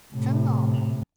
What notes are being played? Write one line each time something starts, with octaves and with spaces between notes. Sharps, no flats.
A2 C3